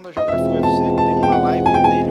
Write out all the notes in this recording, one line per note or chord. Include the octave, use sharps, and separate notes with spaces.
D#5
E2 B2 G#3 C4 F4 E5
A5
A5
G5
F#5
G#5
G5
G#5